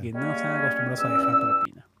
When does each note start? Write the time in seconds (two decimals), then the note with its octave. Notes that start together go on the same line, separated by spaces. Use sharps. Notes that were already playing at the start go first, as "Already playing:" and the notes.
0.14 G3 G#3 A#3 C#4 G#4
0.97 E2 G2 C#4 E6